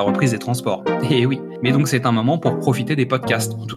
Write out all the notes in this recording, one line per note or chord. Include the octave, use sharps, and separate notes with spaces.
G3 C4 F4
F3 A#3 D#4 G4 A#4
G#3 B3 E4
E3 G#3 B3 D4 G4
A2 F#3 A#3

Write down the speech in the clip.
reprise des transports. Et oui. Mais donc c'est un moment pour profiter des podcasts, en tout